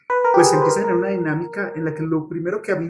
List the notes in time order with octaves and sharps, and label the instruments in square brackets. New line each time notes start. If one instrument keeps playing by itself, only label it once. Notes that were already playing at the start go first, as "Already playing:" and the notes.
[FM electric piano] B4
A#4
G4
G#4
C5
B4
A#4
A#4